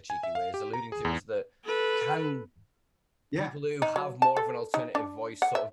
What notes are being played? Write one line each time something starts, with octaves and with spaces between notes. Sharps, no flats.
G#5
E5
F5
G4
A#5
G#4
E2
A4 B4
D#4
F#3
A5
A4
D#4
D4
F#5
E5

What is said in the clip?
cheeky way is alluding to is that can yeah, people who have more of an alternative voice sort of